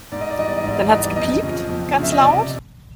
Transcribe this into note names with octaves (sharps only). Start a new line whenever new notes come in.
G#2 D5
D#5
D5
E3 G3 D#5
D5
D#5
G#2 D5
D#5
D5
E3 G3 D#5
D5
F2 D#5
C#3 F3
F2
C#3 F3
E5
D#5
C3 D5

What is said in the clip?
dann hat's gepiept, ganz laut,